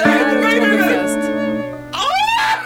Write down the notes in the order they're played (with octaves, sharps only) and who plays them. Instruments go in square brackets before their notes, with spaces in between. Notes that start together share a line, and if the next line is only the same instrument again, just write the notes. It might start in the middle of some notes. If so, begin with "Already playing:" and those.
[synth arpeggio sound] A3 D#4 [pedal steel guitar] D4 [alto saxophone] C#5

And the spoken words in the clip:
det är Oktoberfest?